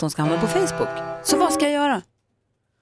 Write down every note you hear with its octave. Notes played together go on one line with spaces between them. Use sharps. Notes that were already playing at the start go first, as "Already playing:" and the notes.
C3 E3
D#4 G4 C#5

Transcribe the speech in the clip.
hon ska hamna på Facebook. Så vad ska jag göra?